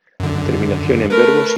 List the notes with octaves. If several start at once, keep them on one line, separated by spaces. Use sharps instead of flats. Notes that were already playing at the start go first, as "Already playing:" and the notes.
F#2 D3
A3 A#4 B4